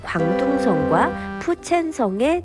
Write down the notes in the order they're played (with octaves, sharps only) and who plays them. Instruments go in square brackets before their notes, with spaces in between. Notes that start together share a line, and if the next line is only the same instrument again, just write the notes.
[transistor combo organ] G3 [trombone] C4 [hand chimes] G4 F5 [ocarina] B4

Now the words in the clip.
광둥성과 푸첸성의